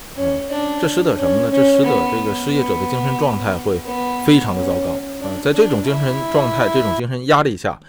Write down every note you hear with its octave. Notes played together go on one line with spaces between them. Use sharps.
C#4
D4
C#4
C#4
B3
B3
B3
C#4
D4
D4
E4